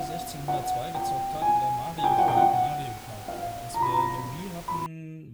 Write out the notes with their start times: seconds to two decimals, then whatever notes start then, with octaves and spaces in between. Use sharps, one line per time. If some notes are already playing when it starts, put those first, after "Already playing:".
Already playing: F5 F#5
0.48 F#5
0.95 G5
1.42 G#5
1.98 G#5
2.04 G5
2.19 F#5
2.28 G5
2.37 F#5
3.28 F5
3.74 A#5
3.82 B5
3.92 A#5
4.68 B5